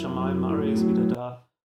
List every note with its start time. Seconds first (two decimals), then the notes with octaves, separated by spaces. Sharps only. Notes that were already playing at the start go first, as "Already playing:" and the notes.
Already playing: F#2 E4
0.19 F#3
0.48 A2
0.77 F#3